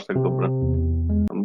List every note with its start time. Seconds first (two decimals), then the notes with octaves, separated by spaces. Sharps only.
0.15 C3
0.62 E2
1.10 G#3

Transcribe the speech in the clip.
až tak dobre. Tam